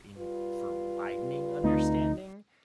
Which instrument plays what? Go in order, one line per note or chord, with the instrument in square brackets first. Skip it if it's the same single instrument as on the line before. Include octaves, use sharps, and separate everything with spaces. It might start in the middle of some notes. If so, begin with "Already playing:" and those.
[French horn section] G3 F4 B4
[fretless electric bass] D2 A3 C4 [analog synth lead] D#4